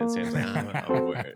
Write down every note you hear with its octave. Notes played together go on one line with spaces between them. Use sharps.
A#3
C4 F#4 A4 C5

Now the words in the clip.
And Sam's like, oh, I would wear it.